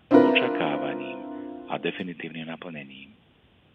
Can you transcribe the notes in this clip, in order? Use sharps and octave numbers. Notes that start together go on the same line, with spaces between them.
C4 D4 E4 F4 A#4 B4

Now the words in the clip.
očakávaním a definitívnym naplnením.